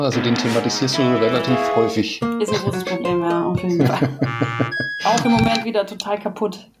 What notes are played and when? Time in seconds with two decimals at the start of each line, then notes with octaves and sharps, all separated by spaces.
0.13 F2 B2
0.45 G#2
0.95 E3 E4
1.47 G#4 E5 F5 C#6
2.22 A#3
2.48 C5
2.73 F#3
2.87 C#5
3.05 C5
3.30 D#5
3.57 C#5
3.81 B2
4.24 A#2
4.72 G#6
5.24 G5